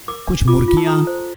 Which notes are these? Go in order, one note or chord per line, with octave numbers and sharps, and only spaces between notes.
A#4 D6
D4
F4 D6
F4
A5
A4 A#5
C5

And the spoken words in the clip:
कुछ मुर्गियाँ